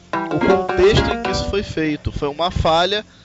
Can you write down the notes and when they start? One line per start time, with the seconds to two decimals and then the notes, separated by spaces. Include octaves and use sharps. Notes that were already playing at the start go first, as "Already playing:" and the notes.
0.13 E3 G3
0.31 F3
0.41 A#3 C#4 F4 G#4
0.50 F#3
0.68 F#3 G3
0.83 G3
0.97 G#3 A#3 C#4 F4 G#4
1.11 A#3
1.25 G3 B3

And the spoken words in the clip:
o contexto em que isso foi feito. Foi uma falha,